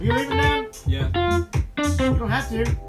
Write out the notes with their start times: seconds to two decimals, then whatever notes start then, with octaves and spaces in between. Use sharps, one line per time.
0.11 A#4
0.32 A4
1.16 F4
1.78 D4
2.00 C4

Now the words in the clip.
Are you leaving, Dan? Yeah. You don't have to.